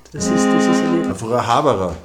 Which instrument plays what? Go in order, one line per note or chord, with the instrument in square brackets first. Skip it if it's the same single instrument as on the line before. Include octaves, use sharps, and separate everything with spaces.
[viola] G#3 C4